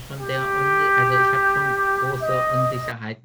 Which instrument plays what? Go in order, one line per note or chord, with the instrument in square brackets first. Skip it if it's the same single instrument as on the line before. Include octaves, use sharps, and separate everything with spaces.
[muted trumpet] G4
D#5